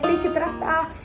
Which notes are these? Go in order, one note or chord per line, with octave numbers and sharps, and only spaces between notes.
F#3 D#4 F4
D#4
A#3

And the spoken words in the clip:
ter que tratar,